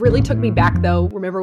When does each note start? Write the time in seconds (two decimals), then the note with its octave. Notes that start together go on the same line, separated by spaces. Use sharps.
0.05 D#1 A1 G#2 C#3
0.29 A2
0.56 F#1 A2 B3 D4
0.72 F2 F3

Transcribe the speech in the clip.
really took me back though. Remember